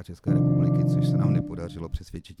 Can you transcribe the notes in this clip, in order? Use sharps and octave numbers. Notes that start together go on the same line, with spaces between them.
C3 D#3 F3 D4